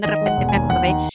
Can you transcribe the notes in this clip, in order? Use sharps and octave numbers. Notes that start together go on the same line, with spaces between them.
D#3 D#5
G#3 F#5
E1
D#2 G#5
D#2 F#5
D#3